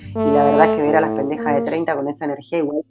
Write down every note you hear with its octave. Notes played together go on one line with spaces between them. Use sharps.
A3
A2
A#3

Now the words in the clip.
Y la verdad es que ver a las pendejas de 30 con esa energía igual